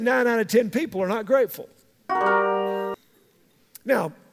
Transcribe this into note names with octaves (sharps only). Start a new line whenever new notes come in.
F#4
A#4
G3
A#4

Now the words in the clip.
nine out of 10 people are not grateful. Now,